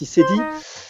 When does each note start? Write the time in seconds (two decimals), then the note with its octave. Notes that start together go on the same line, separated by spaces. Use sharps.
0.17 C5 C6
0.37 D#4 D#5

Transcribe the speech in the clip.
Il s'est dit,